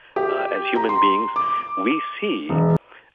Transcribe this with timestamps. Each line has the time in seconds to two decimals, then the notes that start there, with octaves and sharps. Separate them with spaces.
0.16 G4
0.76 A#5
0.89 C6
1.36 D6
2.49 E1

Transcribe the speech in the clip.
uh, as human beings, we see